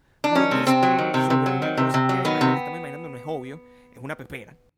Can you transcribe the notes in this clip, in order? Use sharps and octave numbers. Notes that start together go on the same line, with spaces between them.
D4
D#3 C#4
C3
C3 C4
F#3
D#3
C3
C3
F#3
D#3
C3
C3
F#3
D#3 B3
C3